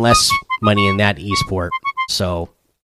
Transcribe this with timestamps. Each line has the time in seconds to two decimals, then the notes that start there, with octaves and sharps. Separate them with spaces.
0.10 D#6
0.30 C#6
0.50 C6
0.63 D#6
0.76 C#6
1.31 C#6
1.71 C6
1.84 C#6
1.97 C6